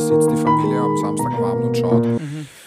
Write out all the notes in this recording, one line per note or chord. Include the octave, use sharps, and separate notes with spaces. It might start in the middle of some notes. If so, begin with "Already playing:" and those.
Already playing: D#3 A#3
D#3
A#3
D#3 B5
G#3
D#3
G#3
B2 A#5
A#3
B2
A#3
A#2